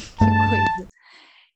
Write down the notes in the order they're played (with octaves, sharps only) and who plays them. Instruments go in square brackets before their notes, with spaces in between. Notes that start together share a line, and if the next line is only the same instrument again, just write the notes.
[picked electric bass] G2 A3 [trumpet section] A5